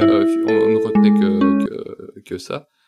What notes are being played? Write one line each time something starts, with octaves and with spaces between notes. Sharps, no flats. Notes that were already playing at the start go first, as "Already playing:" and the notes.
E4
A4
G#3
C#4